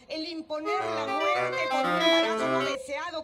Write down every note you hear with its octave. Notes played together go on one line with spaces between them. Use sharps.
G#4
A2
G4
D5
B2
C5
C4
F3
E4
A3
C3
C#4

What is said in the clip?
el imponer la muerte por un embarazo no deseado